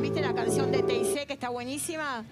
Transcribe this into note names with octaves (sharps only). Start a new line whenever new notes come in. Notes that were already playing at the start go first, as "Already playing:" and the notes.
Already playing: A2 E3 A3 G4
F#4
A2 E3 G#3 F#4
G4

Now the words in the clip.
¿viste la canción de TIC que está buenísima?